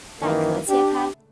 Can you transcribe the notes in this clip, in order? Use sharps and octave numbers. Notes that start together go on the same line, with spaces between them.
F#2 D#3 E3 A#3 A#4
D4 G4